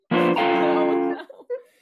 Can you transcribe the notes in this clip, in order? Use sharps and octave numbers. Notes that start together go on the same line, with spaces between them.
F3 A#3 B3 D4 F4 C5
C#4 F4 A4 F5 G5 A#5